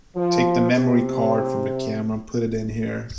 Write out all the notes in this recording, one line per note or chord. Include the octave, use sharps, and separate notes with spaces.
F3
C3